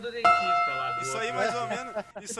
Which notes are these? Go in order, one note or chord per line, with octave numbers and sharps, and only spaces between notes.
F5 E6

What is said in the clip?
do dentista lá do Isso outro. aí mais ou menos, isso